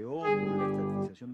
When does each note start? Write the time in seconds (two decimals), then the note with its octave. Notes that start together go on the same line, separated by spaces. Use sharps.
0.23 G1 G2 G3 G#4
0.57 G4